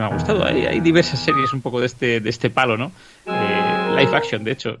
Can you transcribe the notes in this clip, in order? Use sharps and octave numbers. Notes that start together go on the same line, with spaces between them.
B1 E2 D#3
D#6
F#3 G#3 C4 G#5 E6
A#4